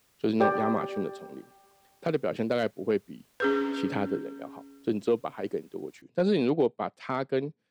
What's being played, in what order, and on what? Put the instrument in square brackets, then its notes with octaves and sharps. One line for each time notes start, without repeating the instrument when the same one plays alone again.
[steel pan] G4 D5 G5
[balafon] C#4 G#4 B4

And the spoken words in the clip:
就是那种亚马逊的丛林，他的表现大概不会比其他的人要好。就你只有把他一个人丢过去，但是你如果把他跟